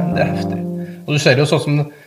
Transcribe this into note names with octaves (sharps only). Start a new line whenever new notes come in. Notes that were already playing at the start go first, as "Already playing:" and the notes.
Already playing: F3
G2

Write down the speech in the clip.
det er heftig. Og du ser jo sånn som